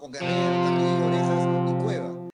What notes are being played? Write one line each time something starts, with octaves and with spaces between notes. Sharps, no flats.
C3 F3